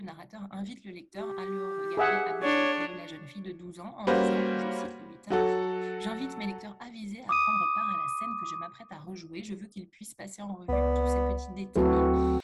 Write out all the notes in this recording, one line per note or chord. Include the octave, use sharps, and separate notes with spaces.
G4
G#4 E5 F#5
D4 C#5
G3 A#3 C#4 F#4 B4 C5
F#3 F#4 A4
D6 D#6 D#7
C#2 B3 D5
D2 E3 F#3 A3 C4 F#4 A4